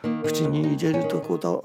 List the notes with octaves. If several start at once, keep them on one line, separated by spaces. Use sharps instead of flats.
D#3 A#3
D#3
D#2
D#2 D#4
D#3
C#4
D#3
D#3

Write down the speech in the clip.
口に入れるとこ